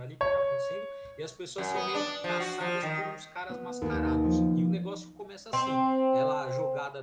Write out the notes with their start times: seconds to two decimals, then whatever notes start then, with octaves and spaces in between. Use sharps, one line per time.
0.21 C#5
1.58 F#2
1.76 B3
1.94 D4
2.24 F3
2.40 F#4
2.60 F3
2.83 D#3
3.49 B3
3.82 D#2
4.24 F3
5.53 C4